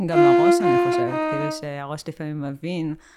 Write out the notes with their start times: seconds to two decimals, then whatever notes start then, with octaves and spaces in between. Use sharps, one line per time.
0.14 F4
0.62 F4
1.10 D#4